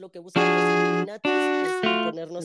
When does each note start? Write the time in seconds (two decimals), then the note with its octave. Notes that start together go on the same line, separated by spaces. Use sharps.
0.36 F3 D4 F#4 G#4
1.25 D4 F#4
1.83 A3 F4